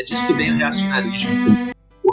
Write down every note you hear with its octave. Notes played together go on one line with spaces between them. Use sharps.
B3
D#2
G3
B3